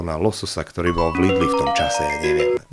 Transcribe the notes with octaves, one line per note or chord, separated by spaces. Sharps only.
C#6
B5
C#4
B4
D6
A#5
F5
D5
A#5
C7
F#4
B4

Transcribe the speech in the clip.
na lososa, ktorý bol v Lidli v tom čase, ja neviem. Mm-hmm.